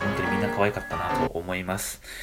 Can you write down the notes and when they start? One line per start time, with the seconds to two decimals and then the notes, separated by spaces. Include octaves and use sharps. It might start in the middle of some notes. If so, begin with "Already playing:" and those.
0.01 C2 F2 G#4 C#5 C#6 G#6
0.23 A#3 D4 G5 A#5 B6
0.54 G#6
0.91 G#1 F#5 A5 D6
1.09 C#3 B3 D4 C5 A5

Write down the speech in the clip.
本当にみんな可愛かったなと思います。